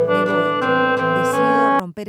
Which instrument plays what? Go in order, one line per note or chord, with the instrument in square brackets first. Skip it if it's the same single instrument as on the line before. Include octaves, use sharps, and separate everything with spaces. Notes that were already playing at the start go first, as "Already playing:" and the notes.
Already playing: [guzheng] A2 E3 G3 B3
[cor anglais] D4
[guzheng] A2 E3 G3 B3 [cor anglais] D4
[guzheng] A2 E3 G3 B3 [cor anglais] C4
[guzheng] A2 E3 G3 B3 [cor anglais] C4
[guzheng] E3 A3 D4 [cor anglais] C#4